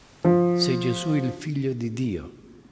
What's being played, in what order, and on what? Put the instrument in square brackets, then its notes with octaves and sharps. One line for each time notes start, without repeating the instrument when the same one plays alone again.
[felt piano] F3